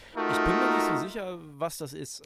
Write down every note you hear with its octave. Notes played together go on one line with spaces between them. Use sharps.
A3 D#4 F4 F#4 A#4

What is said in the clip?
Ich bin mir nicht so sicher, was das ist.